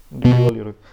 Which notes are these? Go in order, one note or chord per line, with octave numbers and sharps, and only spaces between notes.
B2 B3